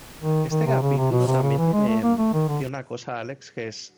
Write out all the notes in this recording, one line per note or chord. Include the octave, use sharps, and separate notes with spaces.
D#3
D#3
C3
C#3
C3
B2
C3
C#3
E3
G#3
A3
A#3
A3
D#3
D3